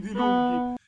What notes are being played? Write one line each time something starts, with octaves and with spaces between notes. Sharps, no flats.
B3